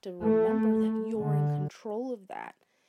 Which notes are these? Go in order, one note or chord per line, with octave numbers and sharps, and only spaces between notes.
A3
D3